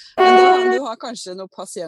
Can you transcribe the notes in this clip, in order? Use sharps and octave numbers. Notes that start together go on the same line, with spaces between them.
F#4